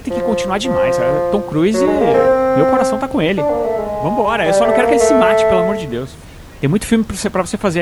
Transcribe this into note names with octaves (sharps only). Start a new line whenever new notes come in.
F3
F3
F#3
G#3
A#3
C4
D4
A#3
A3
G#3
G3
A3
A#3
A3